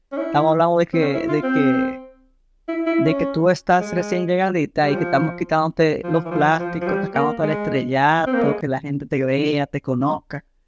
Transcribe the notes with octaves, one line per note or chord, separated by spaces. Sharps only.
C#4
E4
C4
C#4
E4
F4
C4
E4
E4
C#4
G#3
G3
F3
F3
E3
F3
F3
F3
G3
A#3
G#3
C4
A#3
G#3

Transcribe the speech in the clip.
estamos hablando de que, de que de que tú estás recién llegadita y que estamos quitándote los plásticos, sacándote el estrellato, que la gente te vea, te conozca.